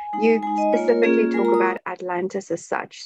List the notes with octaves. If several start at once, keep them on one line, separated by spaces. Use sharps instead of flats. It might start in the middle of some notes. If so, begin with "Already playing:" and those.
Already playing: G#5
G#3 D#4
G#3 D#4 G#5
D#5
A#3 F4 C#5
A#4
A#3 C#4 F4 G#4
G#3 F4 A#4
A#5
D#6